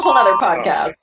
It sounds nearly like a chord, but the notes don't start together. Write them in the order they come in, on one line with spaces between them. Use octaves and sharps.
A#5 C6 D6 G#5